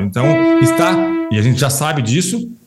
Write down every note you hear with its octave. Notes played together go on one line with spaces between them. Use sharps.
E4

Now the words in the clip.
Então, está, e a gente já sabe disso,